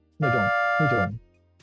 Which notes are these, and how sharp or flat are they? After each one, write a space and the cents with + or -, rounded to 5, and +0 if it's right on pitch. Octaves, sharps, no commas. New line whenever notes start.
D5 +0 F5 +5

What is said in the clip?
那种那种